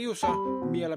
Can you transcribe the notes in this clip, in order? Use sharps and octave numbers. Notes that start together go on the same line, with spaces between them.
A5
G3 B5
C4
B2